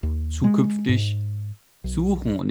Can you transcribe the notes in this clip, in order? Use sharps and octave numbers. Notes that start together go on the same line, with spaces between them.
D#2
G#3
G#2
B1